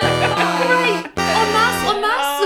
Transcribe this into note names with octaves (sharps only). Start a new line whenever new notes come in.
E2 B2 D5
F3 E4
F2 G4 A#5